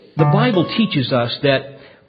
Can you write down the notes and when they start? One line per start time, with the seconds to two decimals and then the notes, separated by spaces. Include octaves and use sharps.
0.19 D3
0.53 C#5